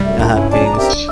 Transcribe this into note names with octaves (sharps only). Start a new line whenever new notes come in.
F#2 A3
D4 F4 A#4
C#4 E4
F2 C#4 D5 A5
D#2 D4 A#5
C4 G4 A#4 E5 G5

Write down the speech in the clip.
na hack games.